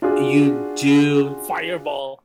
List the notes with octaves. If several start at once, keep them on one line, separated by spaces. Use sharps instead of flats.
D4 F4 F#4 G#4